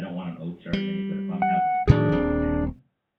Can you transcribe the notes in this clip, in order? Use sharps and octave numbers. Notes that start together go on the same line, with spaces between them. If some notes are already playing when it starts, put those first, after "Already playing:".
G3
F#5
D2 A2 D#3 D4 G#4
D#1 C4